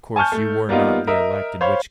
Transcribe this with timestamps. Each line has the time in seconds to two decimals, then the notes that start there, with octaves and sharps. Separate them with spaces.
0.16 G#5 A5 C#6 F6 G6
0.32 A3
0.69 G3 A#3 B3 D#4 F4
1.07 A#4 D#5 E5
1.61 C5 C#5 F5 B5